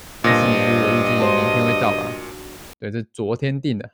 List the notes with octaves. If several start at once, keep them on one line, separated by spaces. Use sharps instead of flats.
G2 A#2 F3 D4 D#5 A#6
D4 F#4 C5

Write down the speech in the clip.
那实体书我预计明天会到吧？对，这昨天订的。